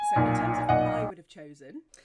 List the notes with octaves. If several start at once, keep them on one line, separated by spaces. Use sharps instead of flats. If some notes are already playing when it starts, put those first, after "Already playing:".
Already playing: G#5
B1 A#2
B1 A#2 D#5 F#5